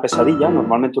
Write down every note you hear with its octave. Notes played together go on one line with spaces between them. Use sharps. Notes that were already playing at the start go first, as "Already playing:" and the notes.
G2 E3 A#3 E6
G2 E3 G3 A#3